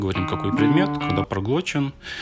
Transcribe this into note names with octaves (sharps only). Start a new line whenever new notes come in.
D#3
B3
D3 D4
D3